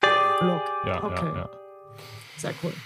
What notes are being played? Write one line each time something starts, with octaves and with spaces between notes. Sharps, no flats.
G4 G#4 D5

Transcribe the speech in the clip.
Ja. Lock. Ja, okay. ja, ja. Sehr cool.